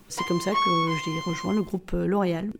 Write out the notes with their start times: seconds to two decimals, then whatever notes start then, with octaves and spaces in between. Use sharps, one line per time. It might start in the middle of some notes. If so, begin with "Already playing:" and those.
0.18 C6
0.53 C#6
0.89 C6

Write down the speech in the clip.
C'est comme ça que j'ai rejoint le groupe euh, L'Oréal.